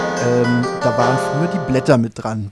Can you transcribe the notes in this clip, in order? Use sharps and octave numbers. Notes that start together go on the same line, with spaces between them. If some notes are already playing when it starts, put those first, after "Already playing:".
Already playing: F2 D#3 G#3 B3
C5
B4
G4
D4
C3 F3 G#3 D4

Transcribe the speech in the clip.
ähm, da waren früher die Blätter mit dran.